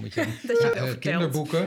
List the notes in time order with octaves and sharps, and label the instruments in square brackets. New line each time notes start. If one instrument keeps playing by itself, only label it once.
[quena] A#4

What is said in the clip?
moet je Dat je ja, eh, kinderboeken.